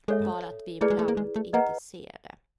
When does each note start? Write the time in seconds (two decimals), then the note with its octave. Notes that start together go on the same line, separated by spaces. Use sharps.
0.08 G#3 A4 C#5 E5
0.81 A3 E4 G#4 B4 D5
0.90 G#3
0.99 A3
1.08 A#3
1.17 G#3
1.36 A3
1.53 A#3 B4 D#5 F#5 A#5